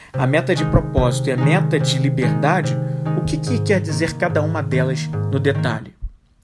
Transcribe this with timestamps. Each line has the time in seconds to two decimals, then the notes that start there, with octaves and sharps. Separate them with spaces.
0.14 C3
0.55 D#3 G#3 D#4
0.97 C3
1.38 D#3 G#3 D#4
1.80 C3
2.22 D#3 G#3 D#4
2.63 C3
3.05 D#3 G#3 D#4
3.46 G#2
3.89 D#3 A#3
4.30 G#2
4.71 D#3 A#3
5.13 G#2
5.55 D#3 A#3